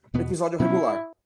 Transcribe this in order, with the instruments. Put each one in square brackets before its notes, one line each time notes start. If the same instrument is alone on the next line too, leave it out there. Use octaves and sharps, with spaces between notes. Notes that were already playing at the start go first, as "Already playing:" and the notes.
[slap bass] E2 B2 B3
[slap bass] B2 F#3 C#4 [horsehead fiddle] E4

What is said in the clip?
episódio regular.